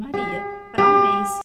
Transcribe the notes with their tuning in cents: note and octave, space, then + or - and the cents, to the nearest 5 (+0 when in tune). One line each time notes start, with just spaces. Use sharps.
G#4 -45
G4 +30